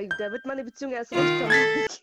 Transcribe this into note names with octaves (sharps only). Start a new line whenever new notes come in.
G6
D#3 F4
A4 G#6 A6 B6